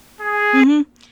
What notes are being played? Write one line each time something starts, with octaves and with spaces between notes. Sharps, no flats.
G#4